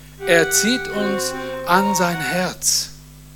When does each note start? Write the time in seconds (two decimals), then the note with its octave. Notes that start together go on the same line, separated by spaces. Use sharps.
0.19 G4 F#5
0.91 C4 F#4
1.32 C4
1.72 C#5 A#5
2.11 F#5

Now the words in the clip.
Er zieht uns an sein Herz.